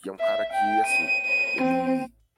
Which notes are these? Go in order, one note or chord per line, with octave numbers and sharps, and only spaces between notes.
E5
G5
D#7
D#7
C4